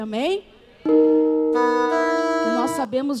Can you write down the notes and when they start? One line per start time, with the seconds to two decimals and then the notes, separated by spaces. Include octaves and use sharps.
0.85 D#4 A#4
1.54 B3
1.91 E4